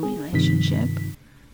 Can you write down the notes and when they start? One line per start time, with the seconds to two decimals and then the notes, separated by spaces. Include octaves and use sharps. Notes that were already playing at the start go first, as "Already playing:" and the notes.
0.03 G#4
0.33 G2 C3 D#3 F3 B6